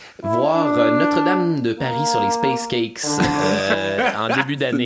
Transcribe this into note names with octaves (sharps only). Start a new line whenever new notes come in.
E4
D4
A#3
D3
E3